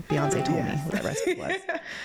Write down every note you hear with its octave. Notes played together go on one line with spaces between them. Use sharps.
G#4
E4
G4
F#3
C4